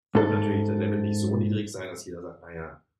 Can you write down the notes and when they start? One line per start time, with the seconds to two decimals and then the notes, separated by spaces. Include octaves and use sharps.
0.15 G#2 A4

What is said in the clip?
Es darf natürlich das Level nicht so niedrig sein, dass jeder sagt, naja,